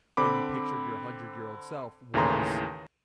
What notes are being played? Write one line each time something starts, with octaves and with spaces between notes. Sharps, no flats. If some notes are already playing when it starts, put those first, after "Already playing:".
D3 C4 B5 D6
D#2 A2 C#3 E3 A#5 C6